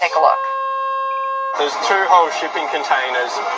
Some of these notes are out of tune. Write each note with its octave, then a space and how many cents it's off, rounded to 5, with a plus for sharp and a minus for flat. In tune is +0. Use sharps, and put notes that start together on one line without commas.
C5 +45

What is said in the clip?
Take a look. There's two whole shipping containers